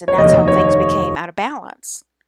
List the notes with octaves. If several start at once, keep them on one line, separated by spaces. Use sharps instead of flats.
C#5
F1 D#2 D#3 D#5
C#5